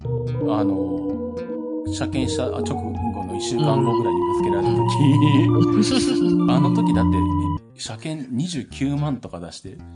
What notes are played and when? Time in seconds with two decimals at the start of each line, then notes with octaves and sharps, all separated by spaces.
0.05 B2 A#4
0.34 B4
0.41 D4 A#4
0.59 B4
0.77 D4
1.13 A#3
1.50 D#4
1.86 F#2
2.22 F#2 A#4
2.47 G#4
2.59 A#3
2.64 G#5
2.71 F#5
2.95 A#3 G#5
3.31 F4
3.56 G#5
3.67 F4 A#5
3.85 B5
4.03 F4 A#5
4.22 B5
4.40 F#3 A#5
4.58 G#5
4.76 A#2 A#5
4.86 B5
4.94 A#5
5.12 D4 B5
5.48 F4 D6
5.85 D4
6.03 F#6
6.21 F3 F6
6.39 D6
6.57 D4 B5
6.75 A#5
6.94 F2 B5
7.12 B5
7.30 D#3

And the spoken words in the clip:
あの、車検した直後の1週間後ぐらいにぶつけられた時、あの時だって、車検29万とか出して、